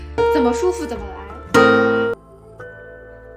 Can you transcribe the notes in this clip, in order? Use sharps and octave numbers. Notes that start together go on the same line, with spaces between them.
A#4
A2 C4 A#4 D#6